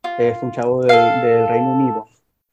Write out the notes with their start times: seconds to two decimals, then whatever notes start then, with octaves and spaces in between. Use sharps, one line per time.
0.04 F4
0.89 A4 F5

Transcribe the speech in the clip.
es un chavo del, Reino Unido,